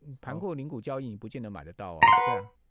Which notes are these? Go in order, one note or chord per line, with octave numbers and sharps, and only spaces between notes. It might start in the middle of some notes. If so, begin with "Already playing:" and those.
B4 F#5 A#5 C6